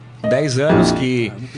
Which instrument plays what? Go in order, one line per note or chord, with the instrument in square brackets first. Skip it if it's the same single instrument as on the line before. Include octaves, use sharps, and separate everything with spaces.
[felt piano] D#5
[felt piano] A#1 E4 G4 [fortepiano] F2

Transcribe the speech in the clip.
10 anos que,